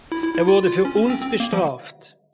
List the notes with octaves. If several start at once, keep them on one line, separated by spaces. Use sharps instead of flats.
E4
E4
E4
F4
F4
C#4
C#4
C4
C4
A#3
F3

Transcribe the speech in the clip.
Er wurde für uns bestraft.